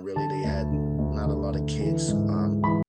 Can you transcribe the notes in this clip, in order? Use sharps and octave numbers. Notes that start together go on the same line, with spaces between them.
D3 A5
D2
D3
D2
D3
D3
E3
G#2
G#2
E3 B5